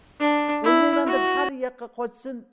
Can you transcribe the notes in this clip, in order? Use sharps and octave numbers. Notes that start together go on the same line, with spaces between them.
D4
E4
F#4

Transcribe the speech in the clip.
O'lmayman deb har yoqqa qochsin